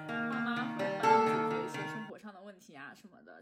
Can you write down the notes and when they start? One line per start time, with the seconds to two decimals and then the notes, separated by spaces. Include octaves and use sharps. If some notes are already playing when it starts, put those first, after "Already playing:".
Already playing: D#3
0.09 A#3
0.32 A#3
0.56 D#3
0.79 G3
1.03 A#3 A4
1.26 D#3
1.50 D#3
1.74 D#3